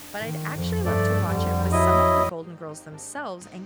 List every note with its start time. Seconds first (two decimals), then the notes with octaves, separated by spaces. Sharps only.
0.19 D#3
0.55 F2 F3
0.85 G2 A3 A4 D5
1.27 F2 D3 G3
1.72 F#3 E4 D#5